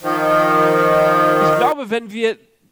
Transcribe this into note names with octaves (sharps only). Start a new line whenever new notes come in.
D#3 F3